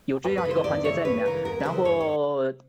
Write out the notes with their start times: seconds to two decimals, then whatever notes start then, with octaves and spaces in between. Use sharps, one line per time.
0.24 E2 B4
0.38 B4
0.44 C#3 E3
0.51 C5
0.64 E2 D5
0.84 C#3 E3 C#5
1.05 E2 B4
1.25 C#3 E3 A#4
1.45 E2 A#4
1.60 B4
1.65 C#3 E3 C5
1.85 D#2 C#5
2.00 C#5